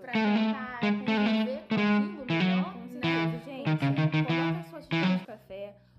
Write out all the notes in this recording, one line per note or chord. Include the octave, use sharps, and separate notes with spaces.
A3
G#3
A3
G#3
A3
G#3
A3
A3
G#3
E3
F#3
E3
D#3
C#3
D#3
D#3
E3
E3
F#3